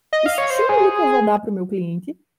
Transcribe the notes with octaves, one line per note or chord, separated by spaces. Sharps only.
D#5
F5
C#5
C5
G#4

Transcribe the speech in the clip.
que estímulo que eu vou dar para o meu cliente